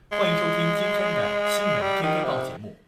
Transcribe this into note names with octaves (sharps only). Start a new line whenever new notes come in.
G#3
G3
D#3
C3